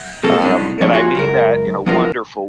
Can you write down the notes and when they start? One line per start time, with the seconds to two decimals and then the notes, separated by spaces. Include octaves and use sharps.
0.23 B2 F3 A#3 C4 A4
0.41 C2 A2 D4 D#4
0.81 F3 D4 C#5 E5
0.93 F4 F#4 G#4 C#5
1.15 C#2 F#2 A#4
1.86 F3 B3 D4 E4 F4 A#4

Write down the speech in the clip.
um, and I mean that in a wonderful